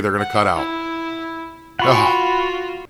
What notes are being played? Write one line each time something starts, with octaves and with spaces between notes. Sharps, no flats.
F#5
E4
F4 F#4 F#5 B5 C#6